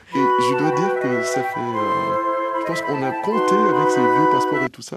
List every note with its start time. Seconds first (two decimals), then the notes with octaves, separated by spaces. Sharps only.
0.12 F#4 B4 B5
0.52 A5
0.62 G5
0.72 B5
0.82 G5
0.92 E5
1.00 D#5
1.07 E5
1.32 G5
1.42 G5
1.51 B5
1.61 B5
1.72 E4 A4 C5 C6
2.11 C6
2.51 B5
2.61 D#5
2.71 E5
2.81 B5
2.91 A5
3.01 G5
3.11 A5
3.21 B5
3.31 D#4 F#4 B4 C6
3.71 B5
3.90 B5
4.51 E5